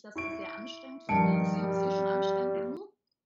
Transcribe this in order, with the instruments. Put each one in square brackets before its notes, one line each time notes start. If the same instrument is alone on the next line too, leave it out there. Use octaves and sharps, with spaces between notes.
[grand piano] E4 C#6 D7
[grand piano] G2 C#7 D7 [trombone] D#3 [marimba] F3 A5
[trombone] G3